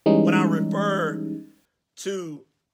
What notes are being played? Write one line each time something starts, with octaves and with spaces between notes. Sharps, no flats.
E3 G3 G#3 C#4 D#4